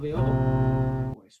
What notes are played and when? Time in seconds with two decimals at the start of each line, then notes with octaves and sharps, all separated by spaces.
0.12 A#1 C3